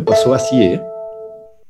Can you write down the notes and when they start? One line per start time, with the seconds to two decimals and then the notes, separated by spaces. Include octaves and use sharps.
0.07 A4 E5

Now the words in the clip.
pasó así, ¿eh?